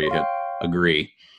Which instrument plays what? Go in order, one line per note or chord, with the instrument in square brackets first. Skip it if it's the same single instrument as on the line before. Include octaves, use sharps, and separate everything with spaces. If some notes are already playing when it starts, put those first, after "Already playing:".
[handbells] C#5
C6
F5
G5